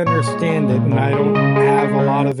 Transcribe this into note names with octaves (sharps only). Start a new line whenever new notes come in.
A#2 C#5
G#3
G#3
A#2
A#2
G#3
C#3 D#5
G#3
G#3
C#3